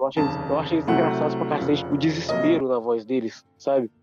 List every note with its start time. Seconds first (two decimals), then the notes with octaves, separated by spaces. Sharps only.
0.17 F1 D#2 C#3 A5
0.87 C2 C3 F#3 A3 F#5
1.58 F1 F2 C#3 F3
2.29 F2 C3 F#3 A#3 C#4 D#5